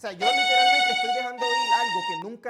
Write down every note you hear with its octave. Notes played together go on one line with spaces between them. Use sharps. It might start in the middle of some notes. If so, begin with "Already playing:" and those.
F#5
A#5